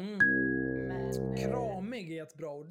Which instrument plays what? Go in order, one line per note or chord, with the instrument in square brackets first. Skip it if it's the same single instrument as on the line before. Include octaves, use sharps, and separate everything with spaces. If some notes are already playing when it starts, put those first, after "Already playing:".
[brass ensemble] C2 [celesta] G#6